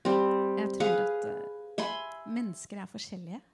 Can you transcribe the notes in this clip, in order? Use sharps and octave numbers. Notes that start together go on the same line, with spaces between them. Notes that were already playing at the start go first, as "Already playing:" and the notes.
G3 C4
G#4 B4 F5
E5 G#5 B5 C6